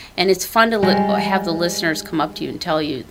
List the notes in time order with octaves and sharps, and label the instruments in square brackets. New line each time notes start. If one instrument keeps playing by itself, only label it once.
[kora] G3 G#3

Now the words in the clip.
And it's fun to li- have the listeners come up to you and tell you